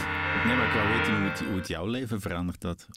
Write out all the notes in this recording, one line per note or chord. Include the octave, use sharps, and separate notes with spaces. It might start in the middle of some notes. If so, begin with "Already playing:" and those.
Already playing: F2 D#3 G3 D4
C5
A4
A#4
C5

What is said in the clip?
Nee, maar ik wou weten hoe het, hoe het jouw leven veranderd had.